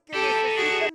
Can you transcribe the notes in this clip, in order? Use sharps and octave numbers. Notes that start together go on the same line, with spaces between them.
E4 G4 A4
D#4
E4
D#4
D4 F#4 G#4